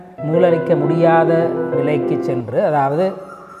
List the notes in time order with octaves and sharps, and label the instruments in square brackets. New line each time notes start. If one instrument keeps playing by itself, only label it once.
[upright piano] C3 E5
C5
C3 B4
F4
G3 E4
F4
G3
G4
G4
C3 A4
B4
C3 C5
F4
G3 G4
F4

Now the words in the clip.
மீளளிக்க முடியாத நிலைக்கு சென்று அதாவது